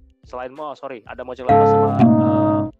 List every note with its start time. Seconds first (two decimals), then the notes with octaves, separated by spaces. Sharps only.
1.49 G#2 C#3 A4 F5
1.99 B2 A3 A#3 D#4